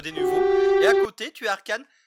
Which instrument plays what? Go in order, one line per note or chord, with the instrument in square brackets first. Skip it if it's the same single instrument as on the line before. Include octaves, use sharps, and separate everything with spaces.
[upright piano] F#4 [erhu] G4